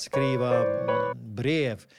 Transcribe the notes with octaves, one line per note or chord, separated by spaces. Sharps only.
B4 C#5
C5 D5
B4 C#5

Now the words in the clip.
skriva mm, brev